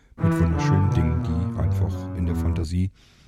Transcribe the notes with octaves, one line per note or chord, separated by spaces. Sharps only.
E3
D3
B2
A#2
G2
F#2
E2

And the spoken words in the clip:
mit wunderschönen Dingen, die einfach in der Fantasie